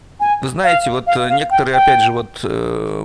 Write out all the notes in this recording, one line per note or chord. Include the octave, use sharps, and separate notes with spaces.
G#5
F5
F5
F5
G5
G5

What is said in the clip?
Вы знаете, вот некоторые, опять же, вот э,